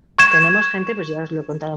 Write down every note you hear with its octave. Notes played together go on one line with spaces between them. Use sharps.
C#6 G#6 E7